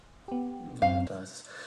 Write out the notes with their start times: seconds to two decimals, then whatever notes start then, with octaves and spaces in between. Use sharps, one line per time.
0.28 B3 G4
0.82 F#2 C4 F5